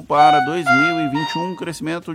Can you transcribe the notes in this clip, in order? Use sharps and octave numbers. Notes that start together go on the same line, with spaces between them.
F#5
F5
A#5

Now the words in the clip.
para 2021 um crescimento